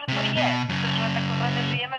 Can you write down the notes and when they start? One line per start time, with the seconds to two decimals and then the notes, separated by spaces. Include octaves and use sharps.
0.08 C3 G#3
0.37 B2
0.69 F#2 C#3